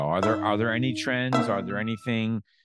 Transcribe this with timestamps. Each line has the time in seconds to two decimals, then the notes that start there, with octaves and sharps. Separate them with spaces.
0.23 G2 D#4 E5
1.33 C3 A#3 D#4 E5
1.70 E6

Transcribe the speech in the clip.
Are there are there any trends? Are there anything